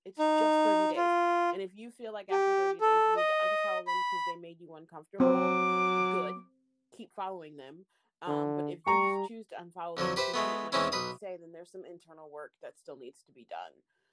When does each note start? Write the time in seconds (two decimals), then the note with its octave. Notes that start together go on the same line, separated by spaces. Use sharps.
0.19 D#4
0.96 F4
2.31 G4
2.81 A4
3.16 D#5
3.87 B5
5.20 F#3 C4 D6
8.27 D3
8.87 G3 G4 A#5 C#6
9.97 F2 D3 F3 F#3
10.16 G4 B4 C5 E5
10.34 G#3 A3 B3
10.72 E2 E3 G#3 C4 C#4 E4
10.92 B1 B4 D#6